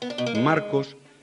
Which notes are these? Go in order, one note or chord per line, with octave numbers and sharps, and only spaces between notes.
B3
D4
B2
A#3
G#3